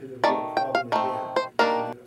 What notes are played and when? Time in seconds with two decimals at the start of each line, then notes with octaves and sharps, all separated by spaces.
0.24 D#3 A3 D5
0.57 G5
0.75 F5
0.92 D#3 A3 C4
1.36 C5
1.59 D#3 G3 A#3 D4 A#4